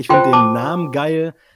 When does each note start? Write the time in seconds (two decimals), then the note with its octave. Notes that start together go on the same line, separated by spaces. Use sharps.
0.09 F4 G5 C6
0.14 C5
0.33 A5 D6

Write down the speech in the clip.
Ich finde den Namen geil.